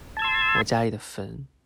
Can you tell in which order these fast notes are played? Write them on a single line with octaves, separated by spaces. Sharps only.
A5 G#6 E6 C6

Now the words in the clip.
我家里的坟。”